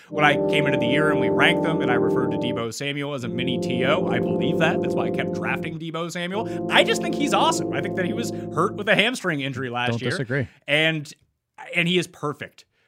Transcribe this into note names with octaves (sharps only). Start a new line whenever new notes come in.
F2 D#3 G3 D4 G4
A1 G2 F3
A1 A2 F3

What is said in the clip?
When I came into the year and we ranked them and I referred to Deebo Samuel as a mini TO, I believe that. That's why I kept drafting Deebo Samuel. I just think he's awesome. I think that he was hurt with a hamstring injury last Don't year. Disagree. And, and he is perfect